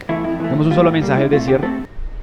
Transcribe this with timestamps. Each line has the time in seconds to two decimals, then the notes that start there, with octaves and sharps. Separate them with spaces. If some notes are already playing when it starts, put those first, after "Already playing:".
0.09 E3 A3 E4
0.24 F2 E4
0.40 E3 A3
0.56 A2
0.71 G3 A#3 F4
0.86 A2
1.02 G3 A#3
1.17 D3 E4
1.32 A3 F4
1.35 C4
1.48 D3 G4
1.63 A3 A4
1.65 C4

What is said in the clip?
Demos un solo mensaje de cierre.